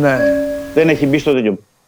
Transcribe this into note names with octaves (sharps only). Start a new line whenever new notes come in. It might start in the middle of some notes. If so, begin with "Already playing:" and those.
C#4 D5 G#6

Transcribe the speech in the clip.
Ναι. Δεν έχει μπει στο τέτοιο.